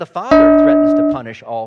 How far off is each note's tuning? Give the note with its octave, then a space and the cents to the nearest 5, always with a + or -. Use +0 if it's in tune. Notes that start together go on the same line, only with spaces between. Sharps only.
D4 +0 D#5 +45